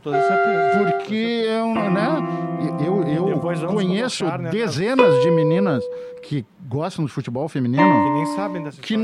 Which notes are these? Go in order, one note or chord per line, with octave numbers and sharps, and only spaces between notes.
G4 F5
E3 F3 C4 F4
B4
D4 D5 A#5 C6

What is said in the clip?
toda certeza. Porque eu, né, eu, eu conheço colocar, né, dezenas de meninas que gostam de futebol feminino Que nem sabem dessa que história.